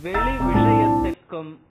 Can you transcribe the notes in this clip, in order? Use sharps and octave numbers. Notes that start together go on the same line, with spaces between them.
F1 A#5 E6 A6
F1 C3 G3
B1 A2 G#3 C4 D4 E4 F4 A5